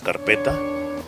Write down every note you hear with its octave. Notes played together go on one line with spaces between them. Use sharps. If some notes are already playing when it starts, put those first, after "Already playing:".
D4 C#5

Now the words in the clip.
carpeta,